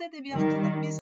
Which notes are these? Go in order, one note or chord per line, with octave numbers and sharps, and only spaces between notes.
D#3 G3